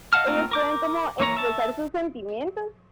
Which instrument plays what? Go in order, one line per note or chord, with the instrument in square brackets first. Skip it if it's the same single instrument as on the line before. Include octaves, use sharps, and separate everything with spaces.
[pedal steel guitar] D#5 F5 F#5 A5 F6
A3 A#3 C4 F4 A#4
A#4 D6 G6
E3 A#3 C#5 A#5
E5 A5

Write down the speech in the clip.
ellos pueden como expresar sus sentimientos